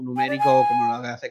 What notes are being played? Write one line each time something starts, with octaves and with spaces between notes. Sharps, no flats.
G#5
D5
G#5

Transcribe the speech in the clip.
numérico, como lo que hace